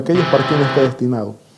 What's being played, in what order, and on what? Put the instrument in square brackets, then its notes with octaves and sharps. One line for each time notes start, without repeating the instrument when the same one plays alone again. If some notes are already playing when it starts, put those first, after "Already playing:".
[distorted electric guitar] C3 E3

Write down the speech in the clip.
aquellos para quienes está destinado.